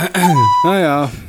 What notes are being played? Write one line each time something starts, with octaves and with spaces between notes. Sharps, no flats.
A5
G5
B5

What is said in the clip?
naja,